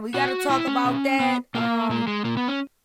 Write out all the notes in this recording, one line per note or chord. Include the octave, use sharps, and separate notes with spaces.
B2 F#4
B2 E4
C#4
B2
B2 B3
B2 A#3
A#2 A#3
G#3
A#2 A#3
B3
C#4